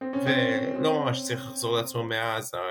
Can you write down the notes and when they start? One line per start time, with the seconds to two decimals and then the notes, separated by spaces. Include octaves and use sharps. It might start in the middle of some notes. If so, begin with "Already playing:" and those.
0.01 C4
0.13 C#4
0.26 C4
0.75 C4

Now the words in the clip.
ולא ממש צריך לחזור לעצמו מאז